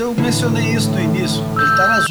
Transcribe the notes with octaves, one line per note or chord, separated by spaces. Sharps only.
A2 D3 E3 A3
E6 G6